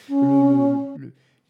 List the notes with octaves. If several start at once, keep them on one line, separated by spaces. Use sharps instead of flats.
C#4